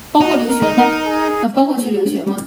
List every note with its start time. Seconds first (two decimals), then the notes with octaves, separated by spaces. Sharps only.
0.20 D#4 F#4
0.49 A#4
0.63 D#4
0.77 A#4
1.06 G#4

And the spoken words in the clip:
包括留学吗？那包括去留学吗？